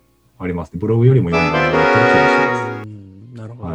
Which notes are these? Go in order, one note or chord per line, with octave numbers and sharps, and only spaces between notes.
B3 D4 G#4 E5 D6 E6
B3 F4 C5 D5 E5 C6
B3 C#4 F#4 G#4 A#4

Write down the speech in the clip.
ありますね。ブログよりも読んでもらえてる気はしうます。ん、なるほど。